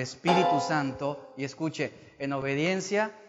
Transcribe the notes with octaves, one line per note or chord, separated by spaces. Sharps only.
C4 G#4 B4 F5 A5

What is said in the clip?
Espíritu Santo, y escuche, en obediencia